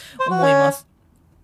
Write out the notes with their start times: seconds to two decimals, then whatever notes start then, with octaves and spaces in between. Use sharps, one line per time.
0.20 C5
0.31 F#4
0.42 C#4